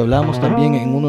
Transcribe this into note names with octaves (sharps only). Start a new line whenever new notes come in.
G#2
A#2
B2
D3
A#3